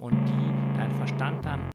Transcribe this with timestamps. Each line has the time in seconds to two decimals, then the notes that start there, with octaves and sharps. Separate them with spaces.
0.12 C#3 G3 A3
1.42 F1